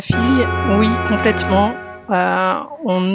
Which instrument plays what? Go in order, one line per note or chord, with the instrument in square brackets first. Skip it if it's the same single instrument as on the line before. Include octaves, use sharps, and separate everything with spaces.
[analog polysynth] F2 [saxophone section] G#3 F#4